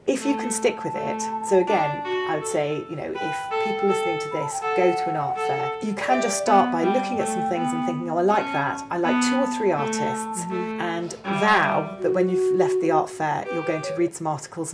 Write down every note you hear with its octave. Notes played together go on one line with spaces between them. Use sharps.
A3 A5
A3
D4
F#4
A4
B4 G5
A4
A4
B5
A5
G5
A4 F#5
A4
D5
G4 E5
D5
B3 E5
F#5
F#5
G3 G5
A3
B3
C#4 A5
B3 A5
A3
A3
G3 G5
E5
F#5
F#5
E5
F#4
G4 B4
B4
C#5